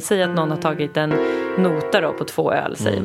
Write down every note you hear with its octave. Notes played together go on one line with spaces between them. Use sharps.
F3 F#6
C4 E4 F#4 A4 A#4 C5